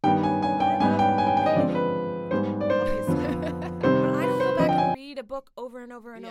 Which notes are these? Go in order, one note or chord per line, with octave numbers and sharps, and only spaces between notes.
G2 D#3 G3 B3 G5
G#5
G#5
G5
G#2 G3 B3 G#5
G5
G#5
G5
G5
D#5
D3 F3 G#3 C4 D5
B4
G#2 G3 B3 C5
D5
C5
F2 D3 F3 B3
C3 D#3 G3 C4 C5
B4
C5
D3 F3 C4 D#5
G5
G#5